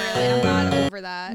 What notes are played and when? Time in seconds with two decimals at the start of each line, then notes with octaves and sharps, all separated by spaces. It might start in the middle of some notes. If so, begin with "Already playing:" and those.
Already playing: D#5
0.15 B2
0.43 F#2
0.72 C#3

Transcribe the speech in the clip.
I'm really, I'm not over that.